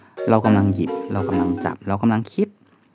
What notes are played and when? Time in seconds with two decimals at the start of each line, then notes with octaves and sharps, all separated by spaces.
0.17 F#4 A#4 C#5 D#5
0.44 A3 C4 E4 C5 D#5 E5
0.87 C#4 F#4 A4 A#4 F5 B5
1.17 C4 F4 G4 G#4 B4
1.31 C4 D4 E4 G#4 F5 B5
1.57 B3 F#4